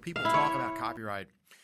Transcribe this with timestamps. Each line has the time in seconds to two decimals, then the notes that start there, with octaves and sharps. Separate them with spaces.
0.16 F5
0.25 E4
0.34 C#5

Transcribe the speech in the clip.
People talk about copyright